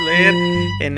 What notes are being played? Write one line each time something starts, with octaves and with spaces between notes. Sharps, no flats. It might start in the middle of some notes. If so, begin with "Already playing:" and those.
Already playing: B5
F3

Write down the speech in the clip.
leer en